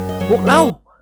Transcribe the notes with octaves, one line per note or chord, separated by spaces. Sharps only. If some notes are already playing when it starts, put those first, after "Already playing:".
Already playing: F#2
D#5
F#3 C#5
C5
A#3 C#5